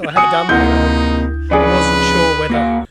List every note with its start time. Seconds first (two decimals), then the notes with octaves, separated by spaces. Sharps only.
0.16 F#4 G#5 D#6 C#7
0.49 D2 C3 A#3 D#4 E4 G6
1.51 F2 C#3 C#4 G#4 B4 D5
2.50 A#3 F#4 F5